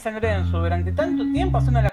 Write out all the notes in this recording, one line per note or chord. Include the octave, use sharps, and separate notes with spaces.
F2
C#4
C2